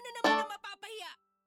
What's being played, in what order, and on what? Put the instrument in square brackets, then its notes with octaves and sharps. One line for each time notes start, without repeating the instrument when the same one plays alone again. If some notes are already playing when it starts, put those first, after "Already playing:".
[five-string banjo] A3 D4 A4 D5